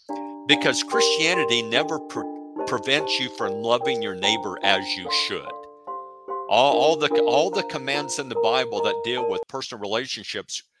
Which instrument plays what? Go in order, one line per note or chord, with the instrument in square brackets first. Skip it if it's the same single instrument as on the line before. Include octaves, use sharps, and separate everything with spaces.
[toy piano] D4 G4 D5 F5 A#5
D4 G4 D5 F5 A#5
G4 A#4 D5 G5 C6
G4 A#4 D5 G5 C6
D4 F4 A4 D#5 G5
D4 F4 A4 D#5 G5
D#4 G4 C5 D#5 A5
D#4 G4 C5 D#5 A5
F4 A#4 D5 G5
F4 A#4 D5 G5
D4 F4 C5 G5 A#5
D4 F4 C5 G5 A#5
A4 D5 F5 C6
A4 D5 F5 C6
G4 C5 F5 C6
G4 C5 F5 C6
D4 F4 A#4 F5
D4 F4 A#4 F5
F4 C5 F5 A#5
F4 C5 F5 A#5
A#4 D#5 A#5
A#4 D#5 A#5
A#4 D5 A5